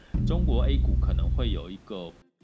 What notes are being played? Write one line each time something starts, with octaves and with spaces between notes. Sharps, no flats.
E1 B1